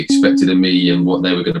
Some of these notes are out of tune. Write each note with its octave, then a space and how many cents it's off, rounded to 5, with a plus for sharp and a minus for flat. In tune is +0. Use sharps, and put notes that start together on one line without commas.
C#4 -5